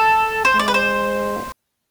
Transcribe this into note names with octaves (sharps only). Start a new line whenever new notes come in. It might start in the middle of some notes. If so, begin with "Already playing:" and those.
Already playing: A4
C5
D5
B4
C5